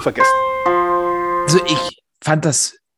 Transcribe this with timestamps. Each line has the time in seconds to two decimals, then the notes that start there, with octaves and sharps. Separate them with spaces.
0.20 C5
0.66 F3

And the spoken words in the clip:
vergessen. Also ich fand das